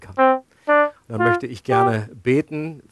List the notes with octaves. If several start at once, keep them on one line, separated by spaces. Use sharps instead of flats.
C4
D4
F4
G4